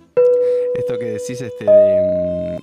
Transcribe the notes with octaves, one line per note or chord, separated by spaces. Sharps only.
B4
D#5